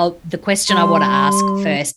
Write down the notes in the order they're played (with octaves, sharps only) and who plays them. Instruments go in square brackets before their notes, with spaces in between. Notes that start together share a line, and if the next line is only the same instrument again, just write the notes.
[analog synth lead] G3 [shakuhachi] C6